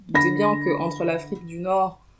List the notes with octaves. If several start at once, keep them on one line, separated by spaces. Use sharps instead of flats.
D3 B5 A#6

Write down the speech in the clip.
doutez bien que entre l'Afrique du Nord